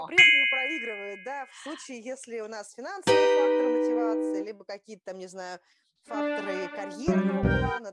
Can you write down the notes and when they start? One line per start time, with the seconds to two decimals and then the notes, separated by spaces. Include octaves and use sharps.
0.18 G#6 C7 C#7 D#7 F#7
3.07 D#4 G4 B4 D#5
6.10 D4
7.08 F#3 G3
7.43 B1 E2 G2 A#4 G5